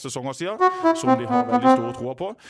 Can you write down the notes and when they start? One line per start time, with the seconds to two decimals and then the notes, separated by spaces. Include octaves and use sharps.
0.60 F#4
0.84 E4
1.07 C4
1.30 B3
1.51 B3
1.64 C4